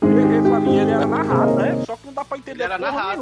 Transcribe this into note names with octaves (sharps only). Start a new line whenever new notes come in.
G#2 D#3 G#3 C4 G#4
G4
G4
G#2 D#3 G#3 C4 G4
G#4
G4 A#4
C3 D#3 A#3 G#4 C5
D#5
A#4 C#5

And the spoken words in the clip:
E, Flavinho, ele era narrado, né? Só que não dá pra entender Ele era narrado.